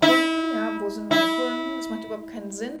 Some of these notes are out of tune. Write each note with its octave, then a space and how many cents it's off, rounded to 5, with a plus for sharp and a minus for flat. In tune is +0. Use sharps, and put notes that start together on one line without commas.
E4 -30
E4 -20